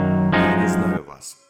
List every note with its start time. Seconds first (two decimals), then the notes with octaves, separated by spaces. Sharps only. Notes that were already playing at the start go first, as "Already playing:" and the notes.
Already playing: F#2 D#3 F#3 A#3 D#4
0.32 F#2 F3 G#3 D#4